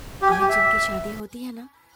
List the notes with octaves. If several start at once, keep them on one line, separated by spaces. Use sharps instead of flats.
G4
G#5
G4
E5